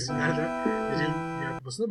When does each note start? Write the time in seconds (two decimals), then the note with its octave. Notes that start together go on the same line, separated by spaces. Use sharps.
0.08 B3 E4 B4 E5 G5
0.65 A3
0.94 E3